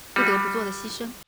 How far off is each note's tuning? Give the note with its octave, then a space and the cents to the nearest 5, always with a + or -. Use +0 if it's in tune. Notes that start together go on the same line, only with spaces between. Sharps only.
G3 +10 F#4 -35